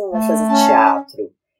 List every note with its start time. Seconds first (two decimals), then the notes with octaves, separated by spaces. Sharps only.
0.14 A3
0.49 C#4 A5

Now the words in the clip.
não vai fazer teatro?